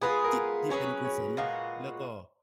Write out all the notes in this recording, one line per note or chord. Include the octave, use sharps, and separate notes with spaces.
G#3 B3 F4 G#4 B4
A#4
F#3 C#4 G#4 B4 C#5
C#5
A#2 G#3 B3 F#4 F5